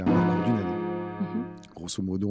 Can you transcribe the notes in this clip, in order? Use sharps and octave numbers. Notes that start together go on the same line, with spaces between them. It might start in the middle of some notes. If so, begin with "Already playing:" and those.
G#2 F3 D4 D#4 B4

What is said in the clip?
un parcours d'une année. Mmh Grosso modo,